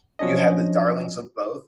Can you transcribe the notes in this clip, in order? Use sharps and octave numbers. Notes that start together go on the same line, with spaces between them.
F3 F#3 C#4 D4 D#5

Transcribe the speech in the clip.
you had the darlings of both.